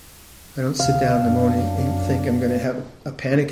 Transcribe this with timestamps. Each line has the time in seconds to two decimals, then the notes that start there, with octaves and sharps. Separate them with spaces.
0.80 D2 C3 F5
1.20 F#2 D4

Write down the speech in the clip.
I don't sit down in the morning and think I'm going to have a panic